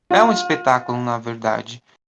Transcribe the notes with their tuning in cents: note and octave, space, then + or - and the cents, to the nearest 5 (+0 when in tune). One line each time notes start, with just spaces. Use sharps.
F4 +30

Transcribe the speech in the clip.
É um espetáculo, na verdade.